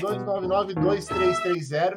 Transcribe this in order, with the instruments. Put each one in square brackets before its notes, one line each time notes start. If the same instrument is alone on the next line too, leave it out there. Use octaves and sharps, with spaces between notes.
[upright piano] B2 G3
E1
D#2 D#3
[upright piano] E1 [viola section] E5